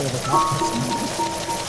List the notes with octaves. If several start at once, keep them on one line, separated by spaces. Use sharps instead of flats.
E6
E4 C#6 D#6
E4
E4
E4
E4